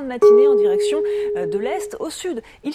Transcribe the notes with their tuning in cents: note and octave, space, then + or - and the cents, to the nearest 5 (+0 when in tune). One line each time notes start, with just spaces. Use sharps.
G#4 -5